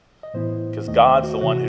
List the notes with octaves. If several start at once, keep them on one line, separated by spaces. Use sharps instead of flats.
D#5
A2 E3 B3 E4 C5
D#2 D#3 A3 D#5
C5
F#4
C3 E3 F#4